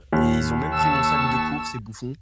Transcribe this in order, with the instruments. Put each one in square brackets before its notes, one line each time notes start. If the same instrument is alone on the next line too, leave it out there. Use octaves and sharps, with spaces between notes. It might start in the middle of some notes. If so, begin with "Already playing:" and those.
[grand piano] D#2
[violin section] A5 C#6 E6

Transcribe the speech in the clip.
et ils ont même pris mon sac de cours, ces bouffons.